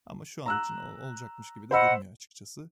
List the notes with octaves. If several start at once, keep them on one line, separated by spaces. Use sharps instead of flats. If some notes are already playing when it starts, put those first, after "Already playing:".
A#5 E6 F#6
C5 D#5 F#5 B5 E6